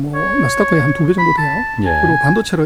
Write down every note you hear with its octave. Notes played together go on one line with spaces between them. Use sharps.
C#5
B5
A5
G#5